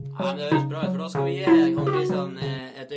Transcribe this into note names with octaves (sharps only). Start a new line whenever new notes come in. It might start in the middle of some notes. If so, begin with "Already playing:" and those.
Already playing: C#3
F#3
C#3 D#4
F#3
C#3
F#3 E4
C#3
G4
F#4
F#3
C#3